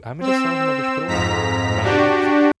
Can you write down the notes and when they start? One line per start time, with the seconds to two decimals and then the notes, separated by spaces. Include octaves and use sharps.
0.20 C4 E6
1.07 F2 G#2 A#5 B6
1.83 D4 F#4 G4